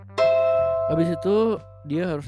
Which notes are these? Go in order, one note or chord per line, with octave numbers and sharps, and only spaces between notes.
C5 E5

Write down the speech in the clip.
Habis itu dia harus